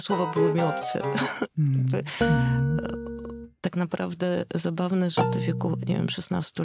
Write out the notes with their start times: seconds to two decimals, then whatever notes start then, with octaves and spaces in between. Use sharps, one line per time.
0.10 D#4 A4 B4 F#5
0.36 G#3 A3 C#4
0.58 G3 C4 A#4 F5
0.81 F#4 D#5
1.00 C#3 G3
2.20 C#2 A#3 A#4 F#6
5.17 B2 F#3 A#4 G5 A5